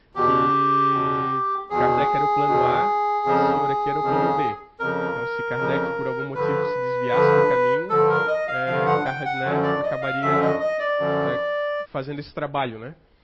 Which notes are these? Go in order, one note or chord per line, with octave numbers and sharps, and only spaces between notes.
E2 B2 G4
E2 B2
E2 B2 G#4
E2 B2
F2 C#3 F3
F2 C#3 F3
F2 C#3 F3 A#4
F2 C#3 F3
G2 D3 F3 B4
G2 D3 F3
G2 D3 F3 A4
A#4
D#5
F5
G2 D3 F3 F5
F#5
G5
F#5
F#2 D3 F3
D5
D#5
F5
F#2 D3 F3 E5
D#5
D#5
D5
F#2 D3 F3